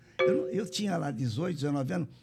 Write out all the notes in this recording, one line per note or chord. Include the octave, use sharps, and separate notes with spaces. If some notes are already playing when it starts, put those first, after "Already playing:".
F#4 C5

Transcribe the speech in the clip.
Eu, eu tinha lá 18, 19 anos.